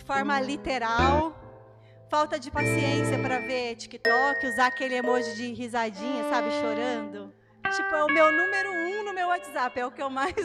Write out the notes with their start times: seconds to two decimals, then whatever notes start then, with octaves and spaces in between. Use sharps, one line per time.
0.15 G#3
0.99 E2 F4 A6 D7
2.57 C2 A#2 E4 A4 A#6 D7
4.05 A#4 C5 E5 A#6
5.04 A#4 D#5
5.99 D4
7.65 G4
8.09 C#5